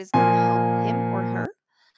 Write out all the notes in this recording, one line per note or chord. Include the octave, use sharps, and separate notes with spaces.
A#2 F3 A#3 G#5 C6